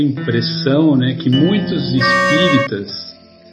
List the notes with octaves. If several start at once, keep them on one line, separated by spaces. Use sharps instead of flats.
E3
B1 F2 F3 F#7
C#5 D6 G6 A#6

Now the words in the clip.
impressão né, que muitos espíritas,